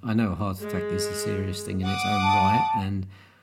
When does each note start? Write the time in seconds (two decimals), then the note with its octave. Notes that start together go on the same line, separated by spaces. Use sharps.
0.61 G#3
1.83 F#5 D6 D#6
2.22 A5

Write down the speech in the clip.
I know a heart attack is a serious thing in its own right and